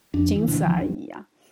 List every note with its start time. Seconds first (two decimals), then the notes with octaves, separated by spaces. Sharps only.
0.14 F2 D4
0.36 E3
0.47 C#2 A#2 D3 E3
0.61 C2 C#3 E3 F3
0.78 G2